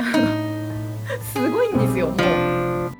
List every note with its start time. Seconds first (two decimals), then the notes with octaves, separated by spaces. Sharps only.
0.14 A2 D#4
1.36 G#4
1.71 B1 G3 C4
2.18 F1 F3 D4